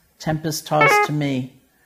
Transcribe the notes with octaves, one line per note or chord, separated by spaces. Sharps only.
A4
C#5
G#4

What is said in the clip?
tempest tossed to me.